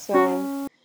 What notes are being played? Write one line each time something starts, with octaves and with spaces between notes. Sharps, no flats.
C#4 F#4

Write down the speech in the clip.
so